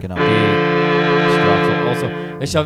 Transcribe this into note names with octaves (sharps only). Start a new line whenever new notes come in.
D3 F3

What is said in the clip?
Genau. die Strafe. So, also, es ist ja